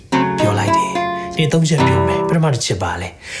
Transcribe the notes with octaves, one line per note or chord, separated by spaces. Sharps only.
C#3 F#3 A3 C4
D#4
E4
F4
C3 E3 G3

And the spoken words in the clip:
ပြောလိုက်တယ်ဒီသုံးချက်ပြောမယ်ပထမတစ်ချက်ပါလဲ